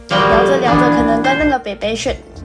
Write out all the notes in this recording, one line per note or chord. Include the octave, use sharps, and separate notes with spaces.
F3 G3 A#3 F#4 G5
A3
E3 B3 D4 G#5
C5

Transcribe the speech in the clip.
聊着聊着，可能跟那个北北选